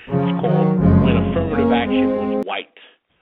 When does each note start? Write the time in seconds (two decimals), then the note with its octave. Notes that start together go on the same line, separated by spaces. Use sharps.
0.09 C#3 F3
0.44 D#3 F#3
0.80 F#1 F2 C#3 F3 G#3
1.50 A#3 C#4
1.86 G#3 C4